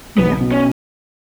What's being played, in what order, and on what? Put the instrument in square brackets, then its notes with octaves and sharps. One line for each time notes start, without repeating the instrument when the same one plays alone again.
[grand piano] B1 [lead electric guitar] B3
[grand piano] B2
[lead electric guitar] C#4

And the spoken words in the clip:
Ja.